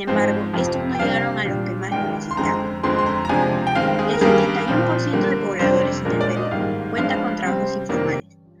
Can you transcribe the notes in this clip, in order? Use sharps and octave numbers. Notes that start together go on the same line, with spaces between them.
G#2 F3 G#3 C4 C5
F2 C3 F3
G5
C3 G3 D4 F5
A#2 G3 D4
G2 D#3 G#3 D4 G5
C6
F2 D3 G#3 C4 A#5
F2 D3 G#3 C4 C6
C6
A#5
A#5
C3 F3 G#3 D4 G#5
G5
G2 D#3 G#3 C4 F5
G#4
A#4
G2 D#3 G3 A#3 G#4
A#2 F3 C4
D3 G3 A#3
F2 C3 G3 D4 C5
A#2 G#3 D4 A#4
D5
D#5
G#2 D#3 G3 A#3 F5
G2 F3 G#3 D4 F5
C3 G3 C4
F2 C3 D#3 A#3 D4